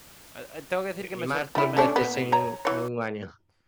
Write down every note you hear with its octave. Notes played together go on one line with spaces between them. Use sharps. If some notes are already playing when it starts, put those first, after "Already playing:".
G3 E4
A3 C#4 D4
B3
C#5 A#5
E3 C#5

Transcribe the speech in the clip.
Eh, eh, Tengo que decir que me, Más sor- dos me veces sorprendería. en, un año.